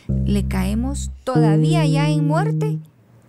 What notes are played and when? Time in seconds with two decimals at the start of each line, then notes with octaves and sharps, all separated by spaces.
0.09 C2
1.35 D#3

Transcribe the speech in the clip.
Le caemos todavía ya en muerte